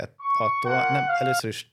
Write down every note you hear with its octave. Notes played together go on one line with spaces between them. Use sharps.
C#6
A#3 F4 F#5
F5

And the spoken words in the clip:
attól, nem, először is...